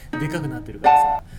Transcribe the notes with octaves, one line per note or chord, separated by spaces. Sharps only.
D#4
D5 F5 F#5 A5